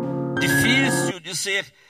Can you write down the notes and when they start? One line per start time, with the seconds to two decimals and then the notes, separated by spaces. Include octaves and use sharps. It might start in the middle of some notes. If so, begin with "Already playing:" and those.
Already playing: C#3 F3 A#3
0.36 C#3 G6
0.50 G#6
0.64 G6
0.84 F3 A#3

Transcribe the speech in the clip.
difícil de ser